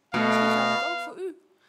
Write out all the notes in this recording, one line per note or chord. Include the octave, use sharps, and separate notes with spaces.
B2 A3 F5